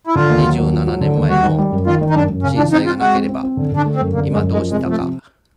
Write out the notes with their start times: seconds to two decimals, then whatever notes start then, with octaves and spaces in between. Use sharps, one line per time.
0.07 E4
0.15 D3 F4
0.30 D#2
0.45 F#3
0.58 D#2
0.73 F#3
0.87 F#3
1.01 D3
1.16 D#2
1.30 G3 F#4
1.43 D#3
1.58 G3
1.72 F#2
1.86 D#3 F4
2.01 D#3
2.10 D#4
2.15 F#2 D4
2.28 F#2
2.43 C#3 C#4
2.57 E3 D4
2.72 C4 D#4
2.86 C4 F4
3.00 G#3 F#4
3.15 C4
3.29 C4
3.43 C4
3.57 D3
3.72 D3 D4
3.85 A3
3.95 C4
4.01 F#2
4.14 D3 A#3
4.29 F#2 G#3
4.43 F#2
4.53 G#3
4.57 F3
4.71 C3 G#3
4.85 F3 A3
5.00 C3